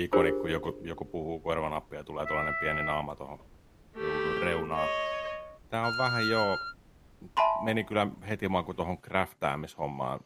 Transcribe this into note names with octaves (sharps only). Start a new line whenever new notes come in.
D4 F4 G4 G#4 A#4 C5
E5
A3 G4
C#5 D#5
F6
E5 G#5 A5 B5 C6